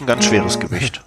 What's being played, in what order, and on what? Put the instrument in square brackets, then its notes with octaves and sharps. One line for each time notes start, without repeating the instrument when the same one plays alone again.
[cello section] A#2 G#3